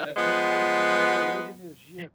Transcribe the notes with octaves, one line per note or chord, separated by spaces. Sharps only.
F3 G#3 B3